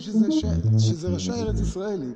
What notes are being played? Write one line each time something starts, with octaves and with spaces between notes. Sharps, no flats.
A3
D#4
E2
A2
F#2
G2
A1